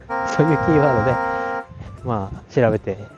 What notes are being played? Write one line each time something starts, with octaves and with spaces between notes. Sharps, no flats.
A#3 C4 A#4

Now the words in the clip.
そういうキーワードで、まあ、調べて